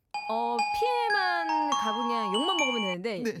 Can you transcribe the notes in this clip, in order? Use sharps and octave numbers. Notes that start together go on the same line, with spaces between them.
G#5
G#5
G#6
A#5
C#6
F#7
D7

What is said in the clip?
어, 피해만 가고 그냥 욕만 먹으면 되는데 네.